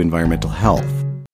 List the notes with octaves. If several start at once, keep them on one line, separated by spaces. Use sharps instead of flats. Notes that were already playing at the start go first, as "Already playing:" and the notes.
G#1
G#1 A#2
C#3 F#3